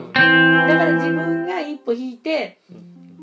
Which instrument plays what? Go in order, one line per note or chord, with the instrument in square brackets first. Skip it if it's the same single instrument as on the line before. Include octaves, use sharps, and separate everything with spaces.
[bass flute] E3 [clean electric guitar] C4